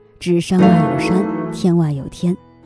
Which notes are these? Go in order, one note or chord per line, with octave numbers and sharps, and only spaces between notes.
F#2 E3 A3 D#4 D5 F5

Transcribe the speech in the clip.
知山外有山，天外有天，